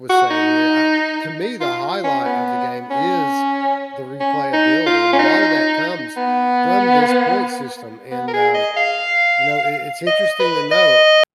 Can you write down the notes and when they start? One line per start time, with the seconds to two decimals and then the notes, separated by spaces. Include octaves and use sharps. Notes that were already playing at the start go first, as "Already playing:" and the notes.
0.09 F#4
0.30 D#4
1.60 F4
2.04 C#4
2.25 B3
2.90 C#4
4.20 C#4
4.53 D#4
4.86 F4
5.13 C#4
5.19 D#4
6.17 B3
8.11 B3
8.28 A#4
8.33 G#4
8.54 D#5
8.77 F5
10.07 D#5
10.40 B4
10.72 D#5